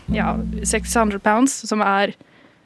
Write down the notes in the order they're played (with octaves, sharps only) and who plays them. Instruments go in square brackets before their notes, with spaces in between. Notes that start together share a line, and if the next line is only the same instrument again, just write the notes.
[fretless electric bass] B1 F3 A3